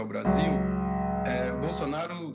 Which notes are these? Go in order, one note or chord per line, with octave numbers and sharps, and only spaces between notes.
C#2 F#3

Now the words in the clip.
ao Brasil, é, o Bolsonaro